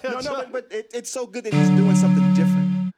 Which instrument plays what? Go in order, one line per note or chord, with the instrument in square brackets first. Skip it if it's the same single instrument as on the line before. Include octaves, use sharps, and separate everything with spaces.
[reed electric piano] D3 [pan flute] F#3